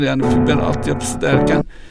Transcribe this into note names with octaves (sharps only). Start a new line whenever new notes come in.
F#1 E2 B2 A3
D2 D3 F#3 A3 D4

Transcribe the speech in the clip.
Yani fiber altyapısı derken